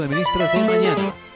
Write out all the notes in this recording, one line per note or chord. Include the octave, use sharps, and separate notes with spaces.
D5
B5
E5
A3
A4
G#4
G3